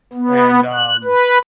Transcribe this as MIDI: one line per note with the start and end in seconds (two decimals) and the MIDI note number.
0.13 0.60 59
0.72 0.97 90
1.04 1.38 71